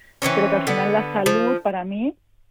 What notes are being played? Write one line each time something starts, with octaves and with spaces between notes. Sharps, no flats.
E3 F3 C4 C#4
D3 B3
F3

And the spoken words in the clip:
pero que al final la salud para mí,